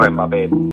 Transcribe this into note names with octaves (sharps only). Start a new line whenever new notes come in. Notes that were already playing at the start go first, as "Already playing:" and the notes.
Already playing: E2 E3
E3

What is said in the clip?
a Mbappé.